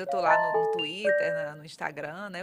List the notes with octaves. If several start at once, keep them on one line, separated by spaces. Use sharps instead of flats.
C#5 F5
D#5 E5 A5 A#5 C6 A6
A4 G#5
F7
D5 G6 A#6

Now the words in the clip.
Eu tô lá no, no Twitter, na, no Instagram, né?